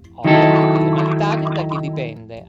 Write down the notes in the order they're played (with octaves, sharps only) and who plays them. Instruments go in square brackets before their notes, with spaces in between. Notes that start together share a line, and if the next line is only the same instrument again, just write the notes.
[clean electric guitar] D#3 F#3 D#4 E4 A4